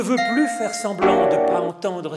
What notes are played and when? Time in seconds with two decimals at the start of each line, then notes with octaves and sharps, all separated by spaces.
0.17 F5 A#6 C7
1.01 A#3 C#4 D4 E4 F#4 G4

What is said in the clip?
veut plus faire semblant de ne pas entendre